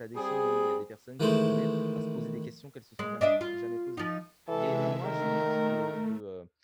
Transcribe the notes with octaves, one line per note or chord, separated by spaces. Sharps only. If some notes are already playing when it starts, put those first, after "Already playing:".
G3 C4 G#4
D#3 E3 G#3 A3 C5
G#3
D4 D#5 E5
F4
F3 D#4
C3 E3 G#3 A4 E5
D#3 A3 A#4